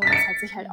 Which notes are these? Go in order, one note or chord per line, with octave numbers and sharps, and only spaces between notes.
B6
A6
C#7